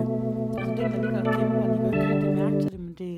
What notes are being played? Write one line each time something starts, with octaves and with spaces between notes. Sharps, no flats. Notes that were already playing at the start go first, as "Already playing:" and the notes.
Already playing: B2 A3
B2 A3 D5 G5
B4 E5
B4
A4 D5
D3 G3 E5 A5